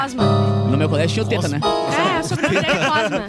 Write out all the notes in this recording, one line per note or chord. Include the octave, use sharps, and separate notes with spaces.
G#2 C#3 G3 D#4 E5 D#6
E4 F4 G#4 A#4 D#5 G#5